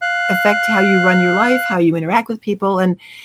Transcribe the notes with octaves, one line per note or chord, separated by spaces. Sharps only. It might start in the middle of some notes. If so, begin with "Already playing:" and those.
F5 F#6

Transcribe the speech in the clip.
affect how you run your life, how you interact with people and